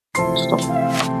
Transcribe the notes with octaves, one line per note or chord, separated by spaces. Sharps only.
F5
E5